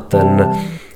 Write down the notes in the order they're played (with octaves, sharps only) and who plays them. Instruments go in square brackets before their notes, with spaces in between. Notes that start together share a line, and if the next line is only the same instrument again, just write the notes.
[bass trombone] C3 [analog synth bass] E3 [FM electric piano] G3 [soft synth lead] A5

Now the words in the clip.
ten